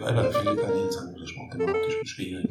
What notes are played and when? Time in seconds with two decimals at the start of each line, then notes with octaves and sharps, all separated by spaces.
0.23 C5
0.34 D5
0.46 D5
0.57 A#4
0.69 A#4
1.60 A4
1.67 G4
1.74 A4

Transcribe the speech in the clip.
Weil, viele gehen sagen, das ist mathematisch und schwierig.